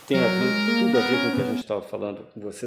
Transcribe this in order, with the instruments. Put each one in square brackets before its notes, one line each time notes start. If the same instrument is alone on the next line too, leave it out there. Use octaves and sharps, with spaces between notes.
[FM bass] F#3 [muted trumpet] A#4
[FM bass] G#3
A#3
[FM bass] B3 [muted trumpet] A#4
[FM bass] C#4
B3